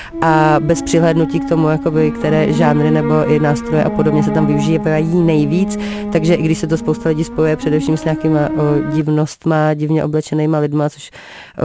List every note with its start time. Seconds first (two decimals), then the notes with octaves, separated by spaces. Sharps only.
0.11 E4
0.72 C#4
1.91 A#3
2.22 G#3
2.51 A#3
3.72 G#3
4.92 G3
5.21 G#3
6.70 A#3
7.32 B3
7.61 C#4
7.90 D#4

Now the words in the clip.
a bez přihlédnutí k tomu, jakoby, které žánry nebo i nástroje a podobně se tam využívají nejvíc, takže i když se to spousta lidí spojuje především s nějakýma divnostma, divně oblečenýma lidma, což